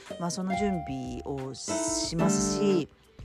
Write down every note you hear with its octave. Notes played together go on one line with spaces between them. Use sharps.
D#5
F5 G5
D#4 E4 A4 B4
D3 G3 A3 A4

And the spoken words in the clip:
まあその準備をしますし、